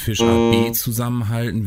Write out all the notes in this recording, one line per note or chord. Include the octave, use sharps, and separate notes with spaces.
A#2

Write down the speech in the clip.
Fischart B zusammenhalten.